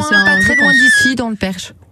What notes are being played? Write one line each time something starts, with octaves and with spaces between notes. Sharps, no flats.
G#6
A6
A#6
B6
A6
A#6
A6
G#6